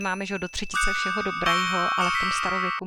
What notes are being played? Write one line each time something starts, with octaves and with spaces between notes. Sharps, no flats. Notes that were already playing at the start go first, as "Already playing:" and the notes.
E7
D6 D#6 F#6 G6 C#7
C#6 E6 G6 A#6 D7 G7
D6 D#6 F6 C#7 E7
B6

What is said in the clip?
máme že do třetice všeho dobrého, ale v tom starověku